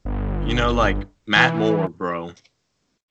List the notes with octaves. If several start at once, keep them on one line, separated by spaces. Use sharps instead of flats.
G1
E3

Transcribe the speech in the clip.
you know, like Matt Moore, bro.